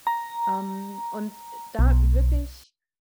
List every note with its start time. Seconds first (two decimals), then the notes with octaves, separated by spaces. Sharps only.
0.07 A#5
1.79 B1